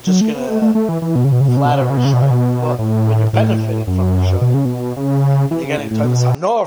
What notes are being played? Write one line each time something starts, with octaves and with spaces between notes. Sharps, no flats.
F#3
A3
B3
A3
A3
A3
E3
E3
B2
C#3
B2
C#3
B2
C#3
B2
C#3
B2
C#3
B2
C#3
B2
C#3
B2
A2
A2
F#2
B2
C#3
B2
C#3
E3
C#3
A2
A2
B2